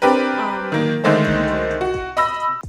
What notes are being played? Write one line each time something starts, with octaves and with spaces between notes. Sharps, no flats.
C4 D4 G4 A#4 B4
D#3 A#3
D3 D#3 G#3 A3 D#4 C5
F#4
D#5 B5 E6 A#6